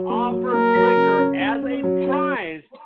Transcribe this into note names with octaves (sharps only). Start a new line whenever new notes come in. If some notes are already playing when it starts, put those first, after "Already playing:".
Already playing: F#3
A#3
F#3
A#3 A#4
F#3
C#3
C#4
C#4
C#4
F#3
C#4